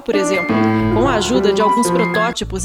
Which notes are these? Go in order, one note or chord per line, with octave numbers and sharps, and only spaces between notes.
D4
C7
A2
F4
D2
G3
B5
F3
C7
G#6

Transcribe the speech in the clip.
por exemplo, com a ajuda de alguns protótipos